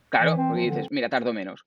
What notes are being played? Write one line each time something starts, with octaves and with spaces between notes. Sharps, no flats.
E3
C4
F3
D3